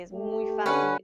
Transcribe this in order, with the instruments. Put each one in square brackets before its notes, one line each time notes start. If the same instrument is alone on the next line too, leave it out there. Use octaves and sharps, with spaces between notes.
[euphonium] A3 [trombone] G4
[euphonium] D3 [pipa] C#4 [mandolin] B4